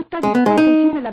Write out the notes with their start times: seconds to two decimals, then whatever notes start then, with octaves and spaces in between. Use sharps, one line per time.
0.23 G#3
0.35 B3
0.46 G#3
0.58 D#4